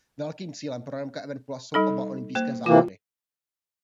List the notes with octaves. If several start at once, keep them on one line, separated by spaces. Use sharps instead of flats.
G3 D#4 A4
A#3 C5
C3 E3 A#3 F4